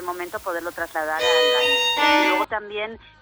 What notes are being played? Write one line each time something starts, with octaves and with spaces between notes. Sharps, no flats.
B4 D#5
A#5
D4 D#4